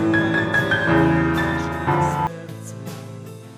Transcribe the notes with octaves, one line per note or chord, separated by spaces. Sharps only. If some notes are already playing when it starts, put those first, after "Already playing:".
Already playing: A2 E3
G#6
G#6
A6
G#6
G6
E2 C#3 E3
A6
F2 D3 F3